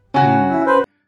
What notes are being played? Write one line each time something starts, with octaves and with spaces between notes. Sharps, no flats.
C#3 C#4 F#4
E4
B4 C5